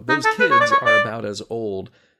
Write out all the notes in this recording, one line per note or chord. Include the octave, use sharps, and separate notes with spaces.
D#4
A4
B4
C#5
D5
C#5
D5